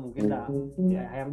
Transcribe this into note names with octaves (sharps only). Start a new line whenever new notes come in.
G#2
C#3
F#3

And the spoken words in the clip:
mungkin dah kayak yang